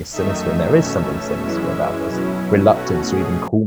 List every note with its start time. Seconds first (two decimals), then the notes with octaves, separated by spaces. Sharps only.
0.12 F#2 D#3 A3 D#4 E5
0.77 E2 B2 A3 C#4
1.42 F#2 E3 G#3 C#4 E4
2.08 B2 F#3 C#4 E4
2.73 B2 A3 C#4 F#4
3.06 G#4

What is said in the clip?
is sinister, and there is something sinister about this reluctance to even call